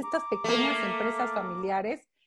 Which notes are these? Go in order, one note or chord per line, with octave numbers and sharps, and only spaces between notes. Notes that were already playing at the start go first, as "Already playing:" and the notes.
A#5 D6
A3 A#3